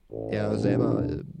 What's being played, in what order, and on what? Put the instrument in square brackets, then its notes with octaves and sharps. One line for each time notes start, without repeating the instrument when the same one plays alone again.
[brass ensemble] A1
[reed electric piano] B2 D4